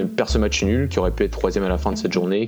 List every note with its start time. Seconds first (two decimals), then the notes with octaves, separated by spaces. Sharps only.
0.01 A3
0.29 C#2
0.64 F2
1.03 A1
1.69 D2
1.92 A3
2.14 G3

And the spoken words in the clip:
perd ce match nul, qui aurait pu être troisième à la fin de cette journée,